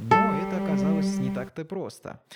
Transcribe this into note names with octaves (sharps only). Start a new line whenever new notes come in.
G3 A4